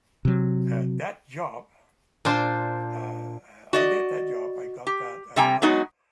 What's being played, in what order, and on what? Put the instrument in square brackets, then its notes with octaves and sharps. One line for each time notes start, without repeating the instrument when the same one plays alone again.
[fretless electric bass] C3 F#3
[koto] A#2 D4 C5
[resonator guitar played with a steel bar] F#4 D5 D#5
G4
C3 G3 C4 G5 G#5 A#5
F#3 G#3 B3 D#4 F#4